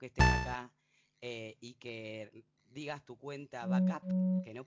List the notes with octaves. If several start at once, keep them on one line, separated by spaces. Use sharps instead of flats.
B1 A5
F#3
F#3